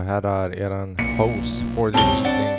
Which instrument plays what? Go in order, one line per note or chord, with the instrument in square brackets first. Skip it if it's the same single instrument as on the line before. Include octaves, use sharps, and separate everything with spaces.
[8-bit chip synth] B1 [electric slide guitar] A#2 [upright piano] C#7
[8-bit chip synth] C2 F2 G3 [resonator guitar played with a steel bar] B2 [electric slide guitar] C4 C#5 [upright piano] A5 G7
[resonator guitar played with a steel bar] D4 D5 F#5 [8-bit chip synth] A6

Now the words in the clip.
herrar. Eran host for the evening